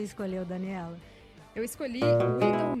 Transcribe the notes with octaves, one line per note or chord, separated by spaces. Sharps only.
A#2
B2
G#3
E4